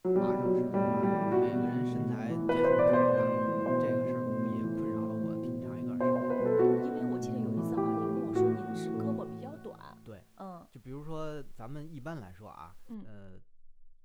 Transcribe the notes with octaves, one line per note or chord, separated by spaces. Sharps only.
F#3
B2 G3
B2
F#3
B2
A2 G3
A2
G3
E3
B2 F#4
B2
B2
A2
A2
E3
B2 B4
B2 C5
D5
B2 C5
A2
A2
E3
B2 C5
B2
B2
A2
A2
E3
A2
A2
E3
B2
B2
B2
B2 C5
B2 C5
B4
B2
A4
B2 F#4
B2
B2
A2
A2
E3
A2 G4
A2
E3
A2 F#4
A2
E3
A2